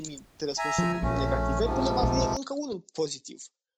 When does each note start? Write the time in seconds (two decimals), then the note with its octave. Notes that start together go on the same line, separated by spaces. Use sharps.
0.58 E5 G#5 A#5
0.78 F3
1.03 A#1 A3 C#4
1.63 G#2 C3 F3
2.03 A#1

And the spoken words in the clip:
de răspunsuri negative până va veni încă unul pozitiv.